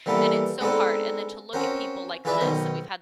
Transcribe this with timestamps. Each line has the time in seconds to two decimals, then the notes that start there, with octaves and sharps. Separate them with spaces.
0.06 E3 G3 A#3 B3 A4
0.61 G#3 B3 C4 D4 D#4 A4
1.53 C4 C#4 F#4 A#4 C5
2.25 E3 F4 G#4 B4 D5 E5
2.40 B1 B2 D#3 C5 D#5